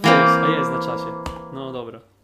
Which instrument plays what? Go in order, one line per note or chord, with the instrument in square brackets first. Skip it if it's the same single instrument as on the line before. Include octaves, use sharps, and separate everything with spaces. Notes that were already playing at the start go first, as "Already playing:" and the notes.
[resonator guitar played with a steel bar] E3 A#3 C4